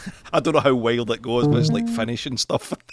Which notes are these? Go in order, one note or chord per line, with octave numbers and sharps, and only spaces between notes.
D3
A#2
D#3
A#3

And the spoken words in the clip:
I don't know how wild it goes, but it's like Finnish and stuff.